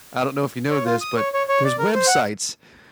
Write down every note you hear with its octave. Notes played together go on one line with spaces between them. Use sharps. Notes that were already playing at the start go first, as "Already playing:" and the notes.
C#5
F4
D#6
C#5
C#5
C#5
D5
A#4
C5
F#5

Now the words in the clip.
I don't know if you know this, but there's websites